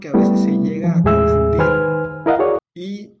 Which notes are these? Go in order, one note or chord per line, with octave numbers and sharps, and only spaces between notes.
G3 A3 B3 E4
E3 F3
D#2 A2 G#3 G#4 E5 E6
D#3 B4 C5 G#5 F6
E4 A#4 D#5 F5 F#5
F#4 G#4 C#5 D5